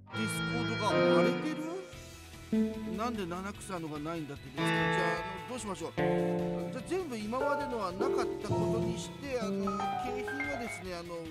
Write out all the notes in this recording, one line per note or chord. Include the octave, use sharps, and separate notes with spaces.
A2 E3 A#4
D3 F3 B3 C4 D#4 D7
A3
E3 A3
D3 F3
C#5 D5 A5 F6
D#4 F4 G4 A4
E1 F3 E5 A#5
G3
D#6
G5
F#5
G#4
G6
C7
F5
C#7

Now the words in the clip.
ディスコードが荒れてる？なんで七草のがないんだってですか？じゃああのどうしましょう？じゃ全部今までのはなかったことにしてあの景品はですねあの